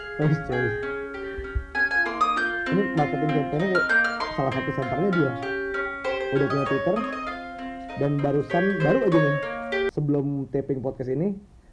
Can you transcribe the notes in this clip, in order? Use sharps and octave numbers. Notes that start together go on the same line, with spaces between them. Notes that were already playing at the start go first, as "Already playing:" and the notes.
Already playing: G#4 F5
C#4
G#4 G5
C#4
G4
C#4
C#4 G#5
G#5
A#3 C6
D#6
F4 G6
C4
F4
C4
D#4
F6
A#3 G6
F6
D#4 C6
C4
F4
C#4
G4
C#4
G4 C5
C5
C#4 C#5
D#5
D#4 C#5
C4 D#5
C#5
D#5
F4 F5
C4
D#4 D#5
C4
G4 C#5
C#5
C4 C5
D#4 C#5
A#3
G4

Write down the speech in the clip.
First choice. Oh. Ini marketing campaign-nya kayak salah satu senternya dia. Udah punya Twitter dan barusan baru aja nih sebelum taping podcast ini